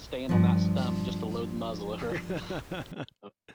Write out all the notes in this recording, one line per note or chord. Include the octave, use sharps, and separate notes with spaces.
G2 F3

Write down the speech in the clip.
stand on that stump just to load the muzzleloader.